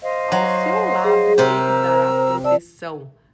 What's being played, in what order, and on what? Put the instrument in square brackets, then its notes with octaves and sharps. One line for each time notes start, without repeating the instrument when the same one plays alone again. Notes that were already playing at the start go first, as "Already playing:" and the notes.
[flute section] C5 D#5 F5
[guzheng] F#3
[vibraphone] G#4
[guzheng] C3 G4 [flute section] A#4 A#5 E6 [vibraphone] C5
[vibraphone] D5 [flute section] A5 E6